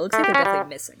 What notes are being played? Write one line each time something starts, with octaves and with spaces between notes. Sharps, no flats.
A3
G4
C#4
G3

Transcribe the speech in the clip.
looks like they're definitely missing